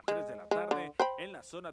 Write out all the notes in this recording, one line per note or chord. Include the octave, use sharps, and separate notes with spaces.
G#3
G#3
D3
C5 G5 B5